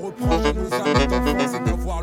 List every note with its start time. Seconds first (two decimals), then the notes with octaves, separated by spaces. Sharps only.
0.17 B3
0.31 E3
0.36 A3
0.44 D3
0.54 A3
0.72 B2 B3
0.85 D3
0.94 B2
0.98 C#3
1.12 B2
1.26 D3
1.39 C#3
1.53 B2
1.66 A2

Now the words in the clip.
reproche à nos amis d'enfance, c'est d'avoir